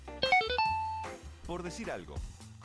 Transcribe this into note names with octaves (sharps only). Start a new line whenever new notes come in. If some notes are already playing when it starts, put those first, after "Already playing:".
C5
F#5
A4
B4
A5